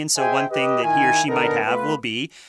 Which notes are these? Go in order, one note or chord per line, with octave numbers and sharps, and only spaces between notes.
G#4 C5 D#5 E5 G5 G#5
G4 B4 D#5
D#3 E4 G#5
D3 B3 D#4 A4 A#4
A3 B3 F4 B4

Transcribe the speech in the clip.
And so, one thing that he or she might have will be